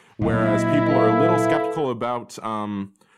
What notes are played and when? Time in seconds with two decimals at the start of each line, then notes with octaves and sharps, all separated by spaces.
0.22 A#2 F#3 A#3 E4 D#5
0.88 A4 B4 F5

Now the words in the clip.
Whereas people are a little skeptical about um,